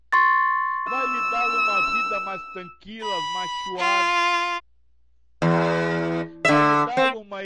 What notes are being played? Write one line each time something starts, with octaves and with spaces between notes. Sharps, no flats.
C6 C#6 A6
E6
B5
F4
E2
D3 E5
C4